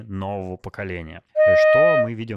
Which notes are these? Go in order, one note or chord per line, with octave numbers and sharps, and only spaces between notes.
D#5